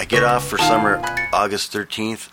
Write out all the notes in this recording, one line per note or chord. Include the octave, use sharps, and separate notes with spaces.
C#2 B4 C#6 A#6
B2 D#3 F4 F5 A5 E7
G#5 B5 F#6
A6 C#7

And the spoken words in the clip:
I get off for summer August thirteenth.